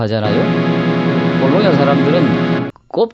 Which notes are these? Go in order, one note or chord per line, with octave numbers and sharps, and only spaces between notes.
B2 E3 F3 G#3 C#4